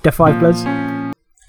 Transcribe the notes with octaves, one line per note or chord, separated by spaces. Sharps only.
B2
A#2 F3
C#4